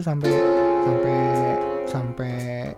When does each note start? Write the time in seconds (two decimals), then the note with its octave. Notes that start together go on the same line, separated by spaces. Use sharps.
0.24 C#3 C4 C#4 F4 A4